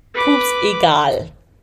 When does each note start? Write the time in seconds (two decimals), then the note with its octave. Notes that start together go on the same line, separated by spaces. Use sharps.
0.15 B4 D6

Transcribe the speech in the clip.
pups egal.